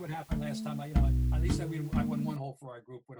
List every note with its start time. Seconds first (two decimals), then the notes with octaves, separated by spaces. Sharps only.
0.31 A3
0.96 B1
1.48 D3 E4
1.93 G#3 A#3